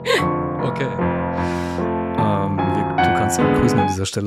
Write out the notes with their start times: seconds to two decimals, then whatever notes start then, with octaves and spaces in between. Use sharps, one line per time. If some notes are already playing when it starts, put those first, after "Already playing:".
Already playing: F1
0.18 F2 D3 F3 C#6
0.59 F1
0.99 F2 F3
1.38 F2
1.78 F3 A3
2.18 G#1 A5
2.58 F#2 F3 G#5
2.98 F2 F#5
3.39 D3 G#3 B3
3.78 G#5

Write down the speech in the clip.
okay. Ähm, wir, du kannst ja auch grüßen an dieser Stelle.